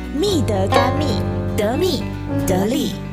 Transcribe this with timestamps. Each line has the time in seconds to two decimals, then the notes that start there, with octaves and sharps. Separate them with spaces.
0.25 F2
0.72 C4 C#5
2.27 G#1 C#4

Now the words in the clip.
蜜得甘蜜，得蜜得利